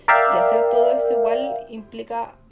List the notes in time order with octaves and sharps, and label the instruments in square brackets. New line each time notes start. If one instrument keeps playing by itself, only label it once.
[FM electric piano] A#4 D5 E5 F5 G5